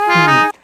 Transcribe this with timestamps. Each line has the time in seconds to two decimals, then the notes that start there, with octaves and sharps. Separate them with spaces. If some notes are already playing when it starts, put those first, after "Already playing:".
Already playing: G#4
0.09 F4
0.27 D#4